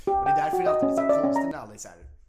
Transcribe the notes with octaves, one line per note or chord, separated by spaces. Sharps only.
G4
G5
F#4
D#5
C#4
E5
D5
C#4
A#5